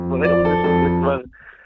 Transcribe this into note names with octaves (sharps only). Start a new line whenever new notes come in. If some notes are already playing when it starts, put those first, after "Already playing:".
Already playing: F2
F3 D5
A4
F2 A4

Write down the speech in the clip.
כבר היום זה, זה כבר...